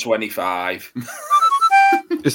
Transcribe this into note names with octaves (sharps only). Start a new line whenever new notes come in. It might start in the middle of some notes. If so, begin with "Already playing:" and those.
D6
E6
C#6
E6
G5